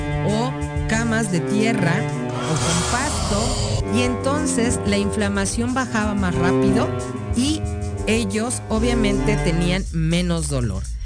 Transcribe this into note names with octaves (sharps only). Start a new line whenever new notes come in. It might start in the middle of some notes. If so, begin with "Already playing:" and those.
Already playing: D3
D3
C3
D3
B2
G#2
G2
F2
G2
G#2
B2
C3
B2
G#2
G2
G#2
C3
D3